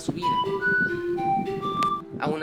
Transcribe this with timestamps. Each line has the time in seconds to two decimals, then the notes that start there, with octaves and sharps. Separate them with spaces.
0.22 B5
0.45 G4
0.61 F#6
0.88 F4
1.17 G5
1.46 G4
1.62 D6